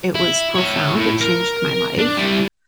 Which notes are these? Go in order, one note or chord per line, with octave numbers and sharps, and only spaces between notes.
E4
C#5 E5
A2
A#4
D4
G3 E4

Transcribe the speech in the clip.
It was profound. It changed my life